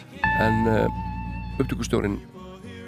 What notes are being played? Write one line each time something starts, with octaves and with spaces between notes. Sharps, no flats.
A#1 F#2 A5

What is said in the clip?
en uh, upptökustjórin